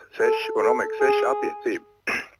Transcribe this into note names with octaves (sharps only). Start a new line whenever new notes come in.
A4
A4
G#4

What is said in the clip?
6 un omega 6 attiecību.